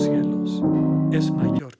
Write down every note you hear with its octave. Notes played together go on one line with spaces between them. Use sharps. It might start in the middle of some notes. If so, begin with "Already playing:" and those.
Already playing: D3 F#3 A3 D4
D#3 F#3 C4 D#4
A#2 F#3 C4 D#4